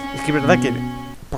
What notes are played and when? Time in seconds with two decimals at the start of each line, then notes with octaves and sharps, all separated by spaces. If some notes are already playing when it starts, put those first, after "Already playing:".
Already playing: C#4
0.37 B2